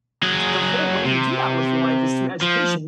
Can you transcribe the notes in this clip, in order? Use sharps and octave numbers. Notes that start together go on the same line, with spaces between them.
F#3 G#4
C3
F3